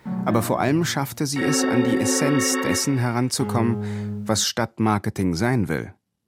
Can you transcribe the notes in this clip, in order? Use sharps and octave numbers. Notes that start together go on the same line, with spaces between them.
B1 G#2 F#3 A3
A#2 D#4 F4
F2 A#2
C4 F#4 A4 C#5 A#5
G#2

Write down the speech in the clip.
Aber vor allem schaffte sie es, an die Essenz dessen heranzukommen, was Stadtmarketing sein will.